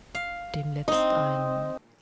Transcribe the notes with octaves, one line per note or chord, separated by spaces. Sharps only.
F5
C4 D#4 D#5